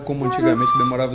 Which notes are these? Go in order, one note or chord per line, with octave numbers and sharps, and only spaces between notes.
F#4
E4
D6